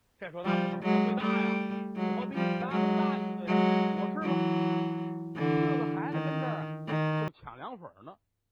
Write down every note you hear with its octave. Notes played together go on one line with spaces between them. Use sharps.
F3 G3
F#3 G#3
G3 A3
F#3 G#3
F3 G3
F#3 G#3
F#3 G#3
E3 F#3
D3 E3
D#3
D#3